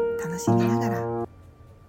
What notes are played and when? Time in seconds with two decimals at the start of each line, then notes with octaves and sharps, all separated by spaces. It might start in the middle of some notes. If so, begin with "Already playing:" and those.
Already playing: A#4
0.47 A#2